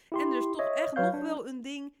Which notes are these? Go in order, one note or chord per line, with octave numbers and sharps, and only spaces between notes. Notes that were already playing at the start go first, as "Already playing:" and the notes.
E4 G4 C6
C#5 D#5 E5
F#3 B4 C#5 F5 G6
D4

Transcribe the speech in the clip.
En dus toch echt nog wel een ding.